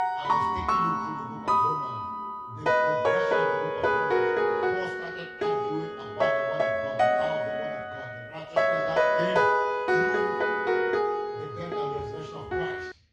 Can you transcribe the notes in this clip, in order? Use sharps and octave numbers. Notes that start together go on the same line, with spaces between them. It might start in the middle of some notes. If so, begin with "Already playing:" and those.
Already playing: F#5 A#5
B5
A#5 C#6
C#6 E6
B5 D#6
B4 D#5
A#4 C#5
G#4 B4
G#4 B4
F#4 A#4
G#4
F#4
G#4
C#5 E5
C#5 E5
D#5 F#5
C#5 E5
B4 D#5
G#4 B4
F#4
G#4
G#4 B4
F#4 A#4
G#4
G#4
F#4